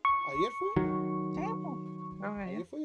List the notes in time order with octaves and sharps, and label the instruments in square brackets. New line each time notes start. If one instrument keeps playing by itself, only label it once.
[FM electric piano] C#6
[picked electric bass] D#3 F#3